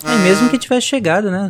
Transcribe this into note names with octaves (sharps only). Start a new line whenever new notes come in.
D#3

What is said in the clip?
Aí mesmo que tivesse chegado, né?